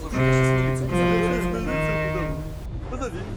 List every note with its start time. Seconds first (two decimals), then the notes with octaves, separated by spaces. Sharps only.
0.13 C3
0.89 F3
1.67 D#3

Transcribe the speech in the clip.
Слушай, я сейчас милицию позову. Я сейчас милицию позову. Позови.